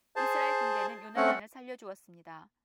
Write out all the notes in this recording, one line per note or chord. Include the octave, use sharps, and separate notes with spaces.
G#4 C5 A5
A3 C4 C#4 F#5